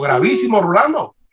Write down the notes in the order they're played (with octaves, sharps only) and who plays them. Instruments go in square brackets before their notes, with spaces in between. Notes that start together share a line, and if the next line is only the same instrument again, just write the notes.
[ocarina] F#4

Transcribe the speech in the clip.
Gravísimo, Rolando.